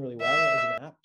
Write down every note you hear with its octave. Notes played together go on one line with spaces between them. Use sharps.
E5